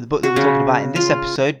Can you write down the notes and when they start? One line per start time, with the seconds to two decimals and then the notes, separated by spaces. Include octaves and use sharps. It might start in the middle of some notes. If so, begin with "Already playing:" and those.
0.23 F#4
0.36 C#3
0.96 F4